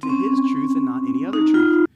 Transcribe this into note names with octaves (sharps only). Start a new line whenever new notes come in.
C4
C#4
D#4
F4